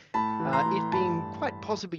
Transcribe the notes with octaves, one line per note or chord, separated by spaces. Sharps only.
A2 A5 B5
E3
A#5 C6
A2
G2 A5 B5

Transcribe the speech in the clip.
Uh, it being quite possibly